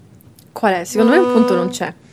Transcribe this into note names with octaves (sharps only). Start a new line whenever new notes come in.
B3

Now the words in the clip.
Qual è? Secondo me un punto non c'è.